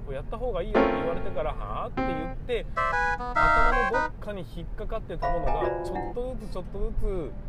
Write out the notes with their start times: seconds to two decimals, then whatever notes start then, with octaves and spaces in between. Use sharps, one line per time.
0.75 A3 C4 C#4 F4 A#4
1.97 C4
2.77 C5 D5 E5
2.92 B4 G#5
3.19 B3
3.35 D#4 E5 F5
3.72 C5 C#5 G5
3.93 D#4 B4
5.22 C5 E5 F5 B5
5.46 G#4 B4 D#5 G5 G#5 A#5
5.61 F4 F#4 B4 C5 D5 A#5
5.95 D4 E4 F#5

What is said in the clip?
これやった方がいいよって言われてからはあって言って頭のどっかに引っかかってたものがちょっとずつちょっとずつ